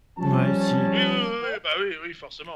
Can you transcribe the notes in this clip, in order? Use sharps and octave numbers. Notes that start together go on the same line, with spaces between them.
F3 G3 C#4 A5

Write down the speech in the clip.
Ouais, si. Oui, oui, oui, bah oui, oui, forcément.